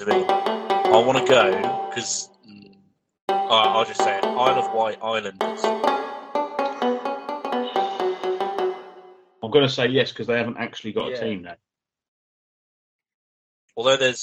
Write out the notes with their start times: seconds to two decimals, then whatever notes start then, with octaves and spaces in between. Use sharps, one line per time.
0.11 F#3
0.29 G3
0.46 A3
0.70 G3
0.85 F#3
0.93 E3
1.17 F#3
1.29 E3
1.40 F#3
1.52 A3
1.64 G3
3.29 G3
3.64 G3
3.99 G3
4.23 A3
4.46 G3
5.41 A3
5.64 A3
5.84 D4
5.87 C#4
6.35 D4
6.59 C#4
6.82 B3
7.05 C#4
7.29 D4
7.45 C#4
7.52 B3
7.76 G3
8.00 F#3
8.23 F#3
8.40 G3
8.58 F#3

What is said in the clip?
a big one. I want to go because mm, I'll just say it. Isle of Wight Islanders. I'm going to say yes because they haven't actually got Yeah. a team now. Although there's